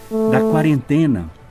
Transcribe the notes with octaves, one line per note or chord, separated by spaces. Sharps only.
A3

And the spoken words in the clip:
da quarentena,